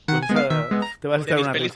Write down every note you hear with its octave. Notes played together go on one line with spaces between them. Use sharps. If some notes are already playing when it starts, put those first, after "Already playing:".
D#3 F#5
G#5
G#3 B3
F5
D#3 E5
G#3 B3
A#5